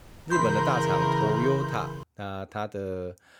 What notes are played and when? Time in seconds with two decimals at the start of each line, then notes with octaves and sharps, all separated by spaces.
0.30 C#3 E3 A#4 B5 C6 G6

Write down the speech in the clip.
日本的大厂 Toyota，那它的